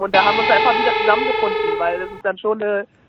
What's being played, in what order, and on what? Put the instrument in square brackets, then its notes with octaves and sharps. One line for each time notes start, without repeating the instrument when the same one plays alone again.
[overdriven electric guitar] G#4 A4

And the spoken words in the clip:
Und da haben wir uns einfach wieder zusammengefunden, weil das ist dann schon eine